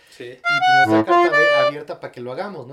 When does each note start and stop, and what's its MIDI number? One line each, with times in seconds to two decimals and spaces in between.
0.46 0.58 77
0.62 0.84 78
0.84 1.00 45
1.10 1.27 65
1.32 1.68 74